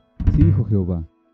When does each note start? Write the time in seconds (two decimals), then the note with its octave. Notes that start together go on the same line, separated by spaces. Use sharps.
0.20 F#3
0.27 G2
0.34 D#3
0.41 G2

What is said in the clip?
así dijo Jehová,